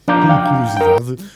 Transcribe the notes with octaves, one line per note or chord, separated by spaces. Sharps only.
F3 D4 F5 A#5 D6 G6
F5 G5
A#4 G5